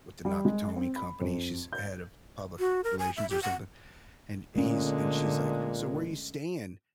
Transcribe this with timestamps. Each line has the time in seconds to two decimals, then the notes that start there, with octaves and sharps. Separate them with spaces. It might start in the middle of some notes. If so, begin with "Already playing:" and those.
0.25 G3
0.45 G#3
0.76 C4
0.96 B5
1.21 F2
1.73 G6
2.59 F#4
2.84 A#4
2.99 G#5
3.17 E5
3.31 G4
3.43 F#5
4.56 A#2 D3 G#3 A3 C#4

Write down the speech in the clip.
with the Nakatomi company. She's head of public relations or something. And he's and she's like, "So where are you staying